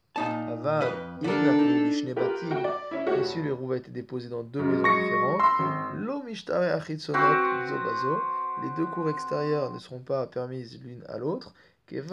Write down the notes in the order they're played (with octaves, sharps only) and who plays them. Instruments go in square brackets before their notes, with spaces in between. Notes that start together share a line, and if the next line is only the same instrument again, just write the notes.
[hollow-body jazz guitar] A#2 D#4 A5
F2 B4 D#5
[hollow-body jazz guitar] D3 A#4 [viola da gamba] D4 A4
[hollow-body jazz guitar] D#4
[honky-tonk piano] F4 G4 A#4 B4
F#4 G5
D5
C#4 E4
F#4 G4 C#5
F1
[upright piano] F#2 G#3
[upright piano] F#3 G#3 [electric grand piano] C#6 A#6 C#7
[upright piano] B5 E6 [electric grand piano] C6
[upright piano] G#1
[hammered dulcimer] C4 F#4 B4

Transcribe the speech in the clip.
Aval, im natnu bishne batim, mais si les roues été déposés dans deux maisons différentes, les deux cours extérieures ne seront pas permises l'une à l'autre,